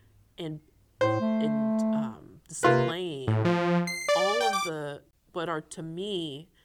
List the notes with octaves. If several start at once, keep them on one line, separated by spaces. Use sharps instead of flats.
A2 C5
A3
C3 A#3 F4 B4
A2
F3
C7
D5
G5
D6